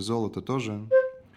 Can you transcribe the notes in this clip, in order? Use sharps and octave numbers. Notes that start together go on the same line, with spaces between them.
C5